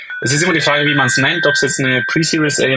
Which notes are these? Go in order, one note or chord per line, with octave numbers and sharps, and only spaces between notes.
F#6
G6
G#6
A6
B6
A#6
A6
F#6
G6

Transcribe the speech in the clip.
es ist immer die Frage, wie man es nennt, ob es jetzt eine Pre-Series A